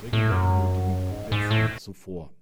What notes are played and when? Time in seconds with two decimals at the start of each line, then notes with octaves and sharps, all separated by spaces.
0.13 A2
0.32 F#2
1.11 G#2
1.32 G#2
1.51 A2